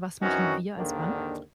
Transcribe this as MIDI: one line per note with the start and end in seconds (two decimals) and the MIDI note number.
0.22 0.56 42
0.22 0.56 52
0.22 0.56 60
0.22 0.56 61
0.22 0.56 63
0.22 0.56 66
0.78 1.41 39
0.78 1.41 44
0.78 1.41 50
0.78 1.41 51
0.78 1.41 58
0.78 1.41 62